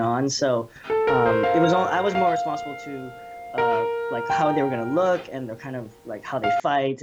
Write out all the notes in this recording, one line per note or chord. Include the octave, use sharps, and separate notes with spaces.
A4
A#4
C5
F5
F5
A#4
G5
F5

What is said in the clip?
on. So um, it was all I was more responsible to uh, like how they were going to look and their kind of like how they fight